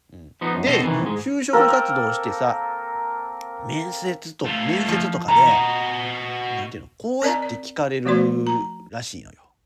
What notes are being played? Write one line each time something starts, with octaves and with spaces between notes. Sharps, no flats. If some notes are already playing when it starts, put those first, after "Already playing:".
F3 B3 D#4
F#2
B2 C4 A4 C5 D#5
C3 D#3 E3
G#2 G#3
A#3 C4 A4 A#4
A3 F4
F3
E3 A4 A#5
F#4 D#5
C4 A#4 D5 D#5 A#5
D5
F3 A3 F#4 C5 D5 C6
A#5